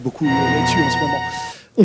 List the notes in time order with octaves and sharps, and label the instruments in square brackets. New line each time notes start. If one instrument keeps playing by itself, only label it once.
[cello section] F2 B2 E3 [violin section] F#5 A#5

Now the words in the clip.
beaucoup là-dessus en ce moment. On